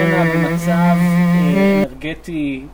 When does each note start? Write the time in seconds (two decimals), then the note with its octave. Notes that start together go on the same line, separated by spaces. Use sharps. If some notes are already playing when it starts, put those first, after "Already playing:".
Already playing: E3
0.59 F3
1.54 G3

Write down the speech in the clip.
הנה במצב אה, אנרגטי